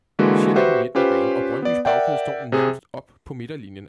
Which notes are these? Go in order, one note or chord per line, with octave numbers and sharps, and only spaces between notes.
D3 E3 G#3 A#3 F#4 B4
F#4 G4 B4 C5 E5 C#6
C#4 F4 G4 B4 C5
B3 D5
A#4 D5 E5 F#5 G5
C3 G#4